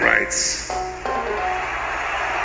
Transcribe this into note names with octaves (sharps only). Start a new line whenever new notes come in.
F3
F#3
C4
A#3
G#3
F#3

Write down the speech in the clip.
rights.